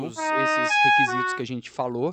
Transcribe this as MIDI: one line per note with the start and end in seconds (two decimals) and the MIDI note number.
0.18 0.67 63
0.69 1.03 80
1.07 1.35 66